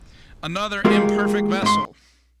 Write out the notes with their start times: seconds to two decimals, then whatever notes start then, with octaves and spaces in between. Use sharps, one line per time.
0.85 G#3 A#3 F4 G4 G#4 A#4
1.62 G#2 C6